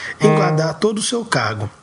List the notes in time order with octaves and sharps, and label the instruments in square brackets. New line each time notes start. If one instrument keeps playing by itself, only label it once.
[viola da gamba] D#3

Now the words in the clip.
em guardar todo o seu cargo.